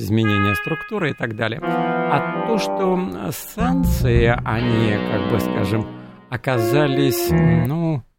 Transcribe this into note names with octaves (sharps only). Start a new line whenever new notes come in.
G#4
E3 F3 B3
G2
D#2 F3
B1 F#2
D#2 B2
C#2 C3 C4
B1 G#3 D#4
F4 C#5
F4
D#2 E3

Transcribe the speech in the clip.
изменение структуры и так далее. А то, что санкции, они, как бы скажем, оказались, ну,